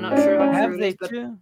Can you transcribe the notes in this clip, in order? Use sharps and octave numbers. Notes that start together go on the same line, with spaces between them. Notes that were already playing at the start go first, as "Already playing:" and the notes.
Already playing: A2
C#4
D4
C#4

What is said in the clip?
Not sure how true Have it they is, but too?